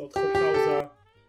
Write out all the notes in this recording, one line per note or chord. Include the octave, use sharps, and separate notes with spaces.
G4
G4
A4